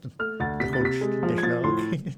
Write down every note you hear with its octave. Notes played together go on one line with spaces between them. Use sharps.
A3 F6
D2 A6
C3 B6
A6
C3 B6
G#3
F3
G#6
F3 A6
A2 C6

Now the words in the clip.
Und dann in den Schlag hinein.